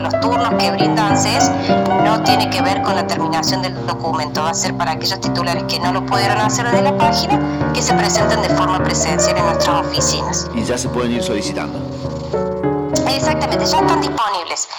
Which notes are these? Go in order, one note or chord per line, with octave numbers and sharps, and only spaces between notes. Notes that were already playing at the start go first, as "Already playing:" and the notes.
Already playing: G#1
E5
F#2
F5
G3
G5
D#3 F#5
G#1 G5
F5
F#2 F#5
G3 F5
F#5
D#3 F5
G5
G#1 F#5
F#2 G5
G5
G3
D#3
C2
A#2
C2
G3
C2
A#2
C2
G3
C2
A#2 F#5
G5
F#5
C2
G3
D#2 F5
D3
D#2
F3 F#5
E5
D#2 D#5
D3 E5
D#2
E5
F3
D5
D#5
D#2
D5
C#5
D5
D3 C#5
D#2 C5
F3
F1
D#2
F#3
D3
F1
D#2
F#3 A4
D3 G#4
F1 D#4
D#2 D#4
F#3 E4
G4
D3 F#4